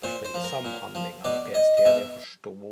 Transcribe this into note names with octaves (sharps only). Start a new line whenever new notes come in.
A#2 C5
C5
F3
A#4
A#2
F3
B2 D5
D#5
D#5
B2 E5